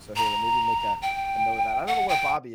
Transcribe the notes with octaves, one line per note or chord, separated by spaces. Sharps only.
A#5
G5
F#5
G5